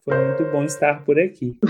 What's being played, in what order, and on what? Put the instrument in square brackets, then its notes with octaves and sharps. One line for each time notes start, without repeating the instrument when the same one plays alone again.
[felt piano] A#4 C5 C#5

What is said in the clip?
Foi muito bom estar por aqui.